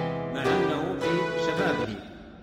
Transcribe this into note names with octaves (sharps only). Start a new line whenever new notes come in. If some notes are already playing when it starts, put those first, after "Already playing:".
Already playing: E2 C3 E3 G#3 C4
F#2 C#3 F#3 B3 D#4 G4
C#3 E3 A3 C#4 E4 B4
G2 D3 F3 G#3 B3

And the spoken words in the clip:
مع أنه في شبابه.